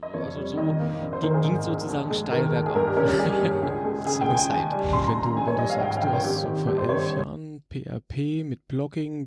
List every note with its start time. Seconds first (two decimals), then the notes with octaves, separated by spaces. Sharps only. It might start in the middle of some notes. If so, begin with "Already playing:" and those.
0.03 D#5
0.14 F2 C#5
0.36 G3
0.57 D#3 D#5
0.80 A#3
1.01 A#1
1.13 C5
1.23 D#3 A#4
1.34 G#4
1.44 G#2
1.67 A#1
1.88 D#2
2.10 G#3
2.31 D#3 A#4
2.54 D#2
2.66 G#4
2.75 G2 A#4
2.87 G4
2.97 C#4 A#4
3.08 G4
3.19 G3 G#4
3.41 G2
3.63 C#2 G#4
3.84 G#3
4.06 C#3 G#4
4.21 G5
4.29 C#2
4.35 G#5
4.50 D#2 G#5
4.72 G3
4.93 C#3 C6
5.08 A#5
5.15 D#2
5.23 A#5
5.37 A#1 G#5
5.47 C#5
5.58 G3 D#5
5.70 F5
5.80 G#2 G5
5.91 G5
5.97 F5
6.02 A#1 G5
6.13 C#5
6.24 G#1 G4
6.45 D#3
6.67 G2 G4
6.78 C5
6.89 G#1 C#5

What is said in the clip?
also so ging sozusagen steil bergauf. So und, sein. Und wenn du, wenn du sagst, du hast so vor elf Jahren PHP mit Blogging,